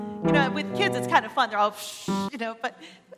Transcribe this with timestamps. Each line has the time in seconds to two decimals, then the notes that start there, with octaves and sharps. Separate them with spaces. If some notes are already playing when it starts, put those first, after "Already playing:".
Already playing: G#3 A#3
0.25 E3 G3
0.71 B2
2.08 G3